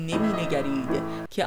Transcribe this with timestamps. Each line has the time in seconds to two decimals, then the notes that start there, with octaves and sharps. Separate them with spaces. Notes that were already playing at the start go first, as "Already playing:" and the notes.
0.12 A1 A2 E3 D#5
0.24 E5
0.33 D#5
0.88 A1 A2 E3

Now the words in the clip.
نمی نگرید که